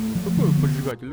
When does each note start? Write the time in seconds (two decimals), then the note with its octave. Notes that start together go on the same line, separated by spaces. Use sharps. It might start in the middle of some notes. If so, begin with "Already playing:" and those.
Already playing: A3
0.15 F3
0.37 D3
0.57 B3